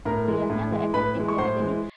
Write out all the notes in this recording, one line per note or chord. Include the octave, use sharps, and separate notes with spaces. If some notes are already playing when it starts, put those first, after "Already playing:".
A2 A#4 A#5
E3 G#3
A2
E3 G#3
A2 B4 B5
E3 G#3
C#6
A2 C5 C6
E3 G#3